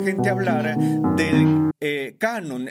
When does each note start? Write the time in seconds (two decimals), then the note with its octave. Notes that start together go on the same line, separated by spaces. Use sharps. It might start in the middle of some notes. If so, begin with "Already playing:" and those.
Already playing: G3
0.18 B2
0.47 A3
0.76 D#3
1.04 F#2
1.33 D#3